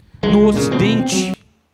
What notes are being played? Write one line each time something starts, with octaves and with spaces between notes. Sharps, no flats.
C#2 G#3
A#2 C#3
D#1 B2 C4
C4
F#3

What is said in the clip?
no ocidente